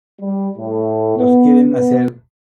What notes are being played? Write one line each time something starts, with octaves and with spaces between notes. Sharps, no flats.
G3
A2
B3
B3